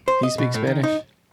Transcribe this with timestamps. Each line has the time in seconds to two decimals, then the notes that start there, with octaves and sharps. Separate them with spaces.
0.08 C5
0.23 D#5
0.38 B2
0.54 A2
0.67 D#3
0.83 D#4